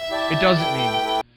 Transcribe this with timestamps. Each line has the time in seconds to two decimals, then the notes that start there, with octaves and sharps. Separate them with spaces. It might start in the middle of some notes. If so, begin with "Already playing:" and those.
Already playing: E5
0.09 E4 G4 D5 A5
0.56 A3 E4 G4 B4 G5
1.03 A3 E4 G4 B4